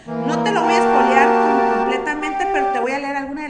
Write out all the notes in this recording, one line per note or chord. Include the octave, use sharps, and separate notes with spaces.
E3 A#3
A#3 F#4 G4 A#4 A5
G4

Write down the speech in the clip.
No te lo voy a espolear como completamente, pero te voy a leer algunas de